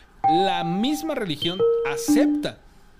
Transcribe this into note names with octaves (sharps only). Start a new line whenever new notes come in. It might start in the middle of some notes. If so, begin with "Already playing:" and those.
G5
G7
A#4
D4